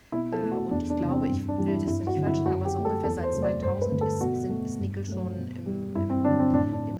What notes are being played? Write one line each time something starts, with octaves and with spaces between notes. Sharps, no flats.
B2 E4
A4
A3
F#4
E2 D4
D4
C3 E3
C4
G2
D4
E3 G3
E4
G2 E4
F#4
D3 F#3
E4
F#2 F#4
G4
F#3 A3
A4
E2 A4
C5
C3 F#3 A3
D5
G2 C5
B4
D3 A3
A4
B2 F#4
A3
G2
F#3 A3
B2
G3
G2 E4
C4
D3 F#3 D4
C4
A2 D4
D4